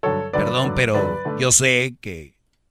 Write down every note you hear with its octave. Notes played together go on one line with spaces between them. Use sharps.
G2 D3 F#3 A4 C#5
G2 D3 F#3 B4 D5
G2 D3 F#3
G2 D3 F#3 B4 D5
D3 A3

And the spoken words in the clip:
perdón, pero yo sé que